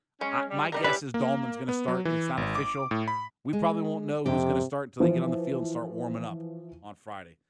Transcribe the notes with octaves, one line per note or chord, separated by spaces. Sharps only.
G#3 C#4
G3
G3 A#4 B4 D#5
C#4 E4 B4 D5
A#3
B3
F#3
E3
G#1
D6
A2
B5
G#3
F2 C3 G4
E3 F3